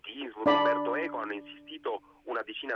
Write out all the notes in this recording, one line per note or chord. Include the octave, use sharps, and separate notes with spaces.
D4 D5 B5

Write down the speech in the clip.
Ginsburg, Umberto Eco hanno insistito una decina